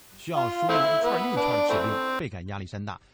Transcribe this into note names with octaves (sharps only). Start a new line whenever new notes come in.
F4
A3 C4 E4
B3
D4
E3 A3 C4